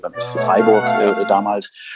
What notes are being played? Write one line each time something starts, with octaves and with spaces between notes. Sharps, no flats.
B2 D5
A3 C#5
B2 F5
F#5
A3 F5
A3
B2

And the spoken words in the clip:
beim SC Freiburg äh, damals.